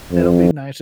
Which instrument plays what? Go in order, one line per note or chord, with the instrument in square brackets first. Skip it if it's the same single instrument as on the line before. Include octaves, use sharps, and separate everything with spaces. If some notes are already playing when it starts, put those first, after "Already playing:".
[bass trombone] F2